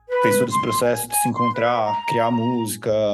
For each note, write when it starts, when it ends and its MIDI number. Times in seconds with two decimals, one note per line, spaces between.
0.09 0.42 71
0.50 0.78 84
0.82 1.00 80
1.09 1.26 80
1.36 1.49 84
1.54 1.79 71
1.84 2.62 82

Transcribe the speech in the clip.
fez todo esse processo de se encontrar, criar música,